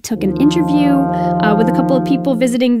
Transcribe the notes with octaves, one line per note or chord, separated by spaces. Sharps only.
D#2 F3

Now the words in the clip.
took an interview uh, with a couple of people visiting